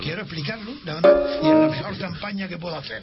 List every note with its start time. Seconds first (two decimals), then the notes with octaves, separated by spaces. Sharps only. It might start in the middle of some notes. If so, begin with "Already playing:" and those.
1.04 C#3 F4 D5
1.41 D#4